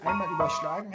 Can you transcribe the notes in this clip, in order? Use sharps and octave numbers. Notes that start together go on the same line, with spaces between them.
A5 A#5 C#6 F6 D#7
E5 B5 C#6 D#6